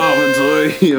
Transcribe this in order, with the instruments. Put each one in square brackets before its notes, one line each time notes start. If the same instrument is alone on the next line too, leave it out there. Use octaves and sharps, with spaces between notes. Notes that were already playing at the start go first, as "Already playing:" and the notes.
Already playing: [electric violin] C5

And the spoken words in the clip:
of it today. You